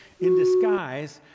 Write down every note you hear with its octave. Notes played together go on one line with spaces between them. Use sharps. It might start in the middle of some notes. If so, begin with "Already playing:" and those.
F#4